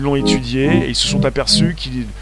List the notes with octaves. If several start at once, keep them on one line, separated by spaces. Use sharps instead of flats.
F3 G#3 C4 D#4 G#4
A#2 G3 C4 E4
C3 D#3 G3
C3 E3 G#3